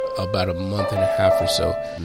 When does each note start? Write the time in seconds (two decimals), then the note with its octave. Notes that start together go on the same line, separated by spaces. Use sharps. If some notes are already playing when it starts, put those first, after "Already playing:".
Already playing: C5
0.79 D5
0.96 E5
1.22 E5
1.31 D5
1.41 E5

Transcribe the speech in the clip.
about a month and a half or so.